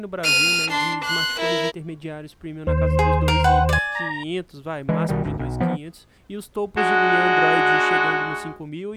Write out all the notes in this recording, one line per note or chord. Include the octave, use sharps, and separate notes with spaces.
F6 D#7
D4 C6
C6 F#6
E4 A#4
D#2 C5
G#4
A#4
B4 F#5 G5
D5 G#5
A#5
E3 G#3
B1 B2 D#3 G3
G#1 D2
B1
E3 F3 B3
G#3 D4 F#4